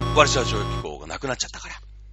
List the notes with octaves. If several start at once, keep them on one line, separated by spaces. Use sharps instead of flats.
A1 A#2 C#6